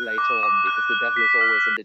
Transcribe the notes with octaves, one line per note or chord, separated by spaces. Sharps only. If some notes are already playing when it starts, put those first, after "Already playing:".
Already playing: F#6
D6
D6
F#6
F#6
B6
F6